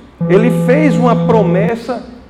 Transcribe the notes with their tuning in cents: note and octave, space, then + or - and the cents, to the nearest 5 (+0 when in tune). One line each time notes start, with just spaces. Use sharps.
E3 +40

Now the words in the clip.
ele fez uma promessa